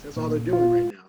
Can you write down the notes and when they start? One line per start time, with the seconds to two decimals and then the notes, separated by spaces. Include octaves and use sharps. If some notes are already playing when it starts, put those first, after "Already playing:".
0.17 A#2
0.53 F4